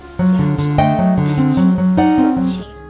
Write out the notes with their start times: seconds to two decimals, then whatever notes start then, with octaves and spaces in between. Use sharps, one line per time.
0.19 F#3
0.39 D3
0.58 D3
0.78 A3 D#5 G5
0.99 F#3
1.18 D3
1.38 C4
1.57 F#3
1.78 F#3
1.97 D#4 D5 F#5
2.18 C4
2.37 F#3